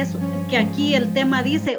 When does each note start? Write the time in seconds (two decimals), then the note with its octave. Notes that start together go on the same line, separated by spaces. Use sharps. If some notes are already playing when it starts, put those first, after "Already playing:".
Already playing: G2 F3
0.21 C#4
0.56 G#2 F3 G#3
1.27 G#2 F3 G3